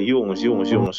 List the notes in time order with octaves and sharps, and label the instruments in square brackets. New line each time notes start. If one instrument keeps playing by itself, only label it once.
[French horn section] A#3 D4
[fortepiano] A#2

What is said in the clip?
jongens, jongens, jongens,